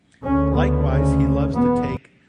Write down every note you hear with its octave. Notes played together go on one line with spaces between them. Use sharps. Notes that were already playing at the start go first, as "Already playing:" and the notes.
D2 C#3 C#4
B3
C#4
F#1 E2 B2 B3